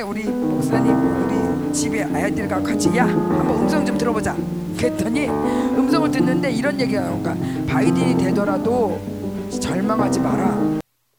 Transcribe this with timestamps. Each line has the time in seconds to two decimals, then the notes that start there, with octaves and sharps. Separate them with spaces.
0.11 G#3
0.27 B3
0.42 D#3
0.58 C3
0.72 C2
0.88 C2
1.03 F2
1.18 B3
1.33 F2
1.48 D3
1.63 D4
1.79 D3
1.94 D#3
2.10 F2
2.24 D#3
2.40 G2
2.55 G2
2.70 G#3
2.85 F3
3.01 G#3
3.16 F3
3.30 D#2
3.46 D#2
3.62 G3
3.76 D4
3.91 D#2
4.06 D#2
4.21 F4
4.38 F3
4.52 F4
4.68 G#2
4.83 D#4
4.98 D#4
5.13 D2
5.28 D2
5.44 B3
5.58 C4
5.74 C4
5.89 D3
6.04 C3
6.19 F3
6.35 F3
6.50 C3
6.65 G3
6.80 C3
6.95 G#2
7.10 G#2
7.25 F3
7.40 C3
7.56 D#3
7.70 C3
7.86 F3
8.01 C2
8.17 C2
8.32 G#3
8.46 D4
8.63 G2
8.78 G2
8.92 G2
9.07 G#3
9.23 G3
9.38 G3
9.52 B3
9.68 C2
9.84 B3
9.99 C2
10.13 C4
10.30 G#3
10.45 G#3
10.59 D#3